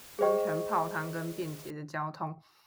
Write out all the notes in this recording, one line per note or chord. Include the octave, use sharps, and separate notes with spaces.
G#4 C5 D#5 G5 C#6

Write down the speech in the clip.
温泉泡汤跟便捷的交通，